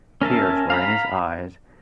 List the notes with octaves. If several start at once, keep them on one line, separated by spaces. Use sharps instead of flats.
C#4 A#4 E5 A5
F5 A#5 B5